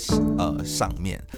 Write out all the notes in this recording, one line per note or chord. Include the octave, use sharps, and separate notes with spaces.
G2 D#3 A3 D4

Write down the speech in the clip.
呃上面，